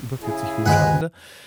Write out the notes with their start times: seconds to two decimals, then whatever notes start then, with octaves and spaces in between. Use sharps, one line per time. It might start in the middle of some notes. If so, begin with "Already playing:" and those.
0.22 C#3 E4 G#4
0.66 D#1 G#3 B4 F#5 G#5